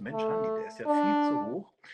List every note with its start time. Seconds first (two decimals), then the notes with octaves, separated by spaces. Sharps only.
0.12 A3
0.86 D4